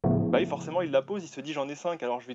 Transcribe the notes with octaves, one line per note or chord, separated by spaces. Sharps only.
A2 C#3 F3 A3 B3